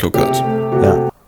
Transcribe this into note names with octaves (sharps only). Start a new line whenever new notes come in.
C3 G4
A3
C3 F#4 A4